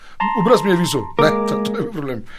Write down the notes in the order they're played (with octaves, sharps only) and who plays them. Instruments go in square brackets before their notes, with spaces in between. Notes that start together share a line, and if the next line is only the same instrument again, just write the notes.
[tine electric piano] A5 A#5 C6
[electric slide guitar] G#3 A#3 [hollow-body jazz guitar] A#4 [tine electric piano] D6